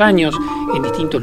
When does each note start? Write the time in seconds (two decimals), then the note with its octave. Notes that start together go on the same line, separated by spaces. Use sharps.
0.05 D#4
0.33 D4 F4 D6
0.48 A5 D6
0.68 G#4 A#4 B4 A#5
0.83 E4 A#4 C#5